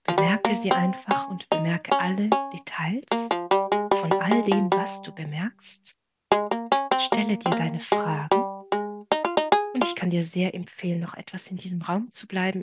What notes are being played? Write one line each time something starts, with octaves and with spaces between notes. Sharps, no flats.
F3
G3
A#3
C4
C#4
D#4
C#4
C#4
A#3
F3
G3
G#3
G3
G3
G#3
F3
G3
G#3
A#3
C#4
C4
A#3
C4
A#3
G#3
G3
G#3
D#4
F4
D#4
G#4
F4